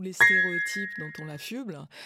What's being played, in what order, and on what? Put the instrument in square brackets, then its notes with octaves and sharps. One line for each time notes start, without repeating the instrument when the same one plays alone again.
[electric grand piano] G#6 A#6 C7